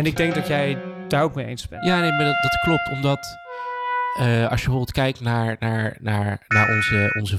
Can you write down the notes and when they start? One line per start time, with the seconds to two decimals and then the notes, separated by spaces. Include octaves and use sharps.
0.16 F3
0.31 F#3
1.75 F5
3.48 B4
6.51 E6 F#6 A6 A#6 C#7 D#7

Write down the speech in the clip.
En ik denk dat jij daar ook mee eens bent. Ja, nee, maar dat, dat klopt. Omdat eh, als je bijvoorbeeld kijkt naar, naar, naar, naar onze, onze